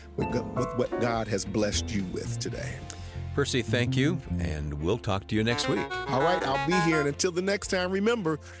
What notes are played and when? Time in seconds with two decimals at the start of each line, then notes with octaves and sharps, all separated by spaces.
0.18 D2 G#2 F3 B3 A5 E7
0.56 B4 E5 C6 C#6 E6
0.91 C4 D#4 F#4 C#5
1.46 D2
1.60 D2
1.73 E2
1.94 D#3
2.12 G2
2.25 A#2
2.46 A#2
2.58 C3
2.70 C#3
2.82 D#4
2.98 F1
3.15 F1
3.68 A2
3.87 C3
4.30 F2
5.51 D3
5.63 C4
5.76 C#3
5.90 F#4
6.06 C#3
6.20 E3
6.40 G2
6.54 C#4
6.72 G#3
6.92 F4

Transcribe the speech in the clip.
with, with what God has blessed you with today. Percy, thank you, and we'll talk to you next week. All right, I'll be here. And until the next time, remember,